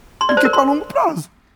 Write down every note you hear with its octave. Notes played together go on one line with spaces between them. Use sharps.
C6
D5
C5
A#4
C6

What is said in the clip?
do que para longo prazo.